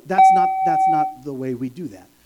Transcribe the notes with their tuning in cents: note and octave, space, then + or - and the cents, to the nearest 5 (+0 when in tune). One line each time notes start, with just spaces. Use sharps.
G5 -45